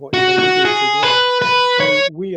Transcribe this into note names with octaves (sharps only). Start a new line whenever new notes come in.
F#4
F#4
G#4
B4
B4
C#5